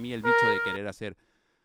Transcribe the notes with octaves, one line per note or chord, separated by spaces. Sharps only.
A#4